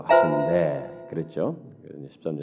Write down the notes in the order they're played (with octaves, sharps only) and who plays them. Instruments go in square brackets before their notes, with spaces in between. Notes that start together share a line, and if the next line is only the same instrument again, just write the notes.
[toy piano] F4 B4 C5 E5 G#5 A#5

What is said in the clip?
하시는데 그랬죠. 13절